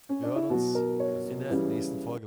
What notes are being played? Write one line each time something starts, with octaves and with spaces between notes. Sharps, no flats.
C#4
D4
E4
B2 F#3 F#4
A#4
C#5
C#3 E3 G3